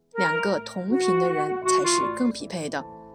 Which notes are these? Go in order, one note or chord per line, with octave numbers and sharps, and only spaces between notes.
A#4
F#4
F#4
F4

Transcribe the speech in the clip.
两个同频的人才是更匹配的。